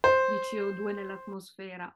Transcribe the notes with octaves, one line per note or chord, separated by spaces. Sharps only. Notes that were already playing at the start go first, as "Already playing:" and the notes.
C5